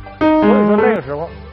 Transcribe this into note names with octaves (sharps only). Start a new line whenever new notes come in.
D#4
G#3
A3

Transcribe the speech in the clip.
所以说那个时候，